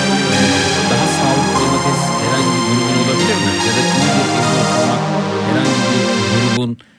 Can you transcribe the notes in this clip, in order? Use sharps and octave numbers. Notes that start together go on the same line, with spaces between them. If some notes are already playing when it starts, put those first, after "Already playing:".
Already playing: F2 C#3 G3 G5
G#5
F2 D#3 G3
D#2 C#3 F3 C6
A#2 F3 C6
G2 F3 A#5
G#5
G#2 D#3 G3 F5
D#5
G#2 D#3 G3
A#2 G3 C5